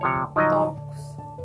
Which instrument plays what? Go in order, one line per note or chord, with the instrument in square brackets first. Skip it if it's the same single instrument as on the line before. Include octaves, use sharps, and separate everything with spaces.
[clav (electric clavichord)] C3 F3 C#5
[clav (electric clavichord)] F3 F#3 D#5 [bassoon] D#4